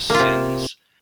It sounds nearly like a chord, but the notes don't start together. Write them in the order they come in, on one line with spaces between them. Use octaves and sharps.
A#3 F4 C3